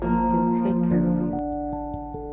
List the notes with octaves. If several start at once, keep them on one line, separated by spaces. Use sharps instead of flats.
F3 A#3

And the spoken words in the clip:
He'll take care of you.